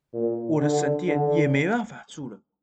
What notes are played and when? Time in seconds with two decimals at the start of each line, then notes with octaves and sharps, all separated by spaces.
0.14 A#2
0.61 D3
1.08 D3